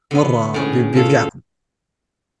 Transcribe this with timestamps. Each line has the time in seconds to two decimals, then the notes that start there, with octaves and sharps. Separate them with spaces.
0.11 D3 B3
0.54 A2 C#4 G#4
0.93 C#4 F4 A4